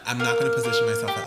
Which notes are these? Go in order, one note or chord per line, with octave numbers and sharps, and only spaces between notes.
A#3 A#4
A#3 A#4
G4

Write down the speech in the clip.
I'm not going to position myself at